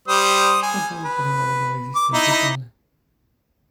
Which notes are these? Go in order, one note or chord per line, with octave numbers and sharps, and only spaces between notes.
G3 C5 D#6
G#5
B4
D6
D#4 E4 D#5